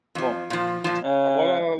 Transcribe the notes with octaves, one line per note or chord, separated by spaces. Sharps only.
F2 F3
A#2 F3
A#2 F3